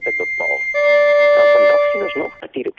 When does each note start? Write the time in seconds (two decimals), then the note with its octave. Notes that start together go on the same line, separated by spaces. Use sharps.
0.02 C7
0.75 D5